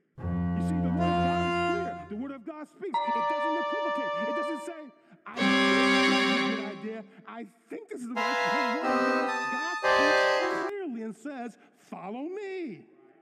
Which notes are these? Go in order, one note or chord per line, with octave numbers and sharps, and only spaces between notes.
F2
F4
D5 A#5
G3 C4 C#5 D6
B4 E5 F5 G#5 A#5 C6
B3 C4 G4 D#5 E6
A5 D#6
G4 C5 D5 D#5 G#5 A5
E4 F#4 G4